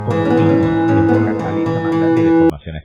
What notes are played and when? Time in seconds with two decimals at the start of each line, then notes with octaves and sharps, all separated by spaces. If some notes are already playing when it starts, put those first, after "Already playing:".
Already playing: G#2
0.10 E3 G#3
0.25 C#4
0.30 B3
0.37 G#2
0.49 C#4
0.63 E3
0.88 G#2 C#4
1.09 B3
1.13 G#2 A3
1.39 E3
1.66 E3
1.92 E3
2.17 E3